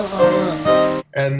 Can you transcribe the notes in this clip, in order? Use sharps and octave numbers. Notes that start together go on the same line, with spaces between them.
D#3 A#3 D4 C5
D#3 G3 C4 D#5